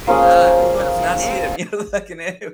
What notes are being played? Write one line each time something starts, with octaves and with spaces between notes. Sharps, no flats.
F3 A#3 C#4 G#4